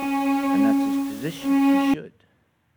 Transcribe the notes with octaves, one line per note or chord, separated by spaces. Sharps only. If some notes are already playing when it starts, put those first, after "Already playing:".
Already playing: C#4
C#4